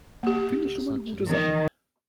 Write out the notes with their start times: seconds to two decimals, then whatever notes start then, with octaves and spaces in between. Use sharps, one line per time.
0.23 A#3 G4
1.28 D#3